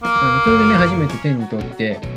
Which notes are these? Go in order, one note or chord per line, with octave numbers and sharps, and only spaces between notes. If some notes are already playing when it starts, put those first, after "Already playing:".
A#3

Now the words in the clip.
あのそれでね、初めて手に取って、